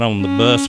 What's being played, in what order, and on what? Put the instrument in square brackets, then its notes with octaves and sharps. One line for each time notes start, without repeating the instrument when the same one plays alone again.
[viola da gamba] C#4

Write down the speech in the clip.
on the bus